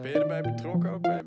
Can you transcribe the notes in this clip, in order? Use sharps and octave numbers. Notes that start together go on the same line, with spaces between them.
D#3 D5
A#2 G5
F3
F3 F5